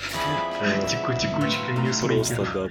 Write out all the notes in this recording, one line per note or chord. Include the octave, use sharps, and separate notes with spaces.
F2 F3 D4 E4 G#4 B5
D3 G#3 B3 B5 E6
A2 F#3 E4 F4 B4 E5
F#2 A2 C3 D#4 A#5
D5 F5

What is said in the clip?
Теку текучка, Просто, да,